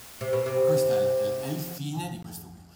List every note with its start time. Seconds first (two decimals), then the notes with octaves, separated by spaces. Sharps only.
0.21 C3
0.33 B2
0.46 C3